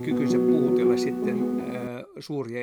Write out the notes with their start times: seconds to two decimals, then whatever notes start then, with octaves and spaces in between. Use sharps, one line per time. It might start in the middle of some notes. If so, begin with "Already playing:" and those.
Already playing: B2
0.11 B3
0.30 F#3
0.48 B3
0.67 F#3
0.86 F#4
1.03 F#4
1.22 G#3
1.40 B3
1.59 B3